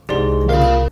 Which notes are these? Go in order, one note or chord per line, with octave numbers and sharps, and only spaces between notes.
C2 G#2 G4 D5 C6
A#2 G#4 A#4 F5